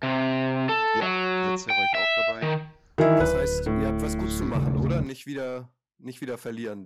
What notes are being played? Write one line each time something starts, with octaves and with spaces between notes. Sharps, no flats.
C3
A4
F#3
G5
E5
D#3
D#3 E3 E4
D1 B4
A2
D#1 C#3 A3